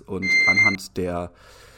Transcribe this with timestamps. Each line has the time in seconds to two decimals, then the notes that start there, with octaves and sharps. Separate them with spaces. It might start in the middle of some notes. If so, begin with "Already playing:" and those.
0.24 C7